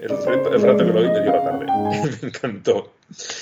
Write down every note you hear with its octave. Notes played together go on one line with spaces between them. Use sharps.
C#3 D5
C5
C#3
C#5
G#3
D5
F3
C#3 D#5
C#3 F5
C#4 F#5
G5
G#2
G#5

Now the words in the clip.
El, el rato que lo vi me dio la tarde. me encantó.